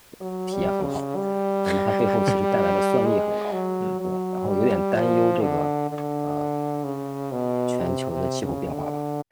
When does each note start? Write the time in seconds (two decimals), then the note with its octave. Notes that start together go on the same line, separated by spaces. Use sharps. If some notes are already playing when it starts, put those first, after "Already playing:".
0.21 F#3
0.53 G3
0.84 C#3
1.16 G3
3.06 G#3
3.52 F#3
4.00 F#3
4.47 G3
4.94 F3
5.42 D3
5.90 D3
6.84 C#3
7.32 B2
7.79 C3
8.11 C3
8.42 C#3
8.74 D3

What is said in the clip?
体验很好。那么它背后其实带来的算力很高， 嗯，对，然后有点担忧这个呃全球的气候变化吧，